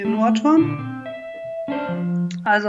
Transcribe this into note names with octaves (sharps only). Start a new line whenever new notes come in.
A3
A#2 D3 D4
C4
E5
C#4 D4 C5
F3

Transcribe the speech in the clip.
in mhm. Norton. Also